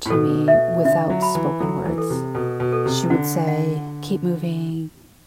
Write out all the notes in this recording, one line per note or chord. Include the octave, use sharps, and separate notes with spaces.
A2
B2 A4
E5
D3 E5
F#3
B5
E3
F#3 A4
E3
A4
C3
B2 A4
B2
A4
C3
D3 F#5
F#5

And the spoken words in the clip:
to me without spoken words. She would say, Keep moving,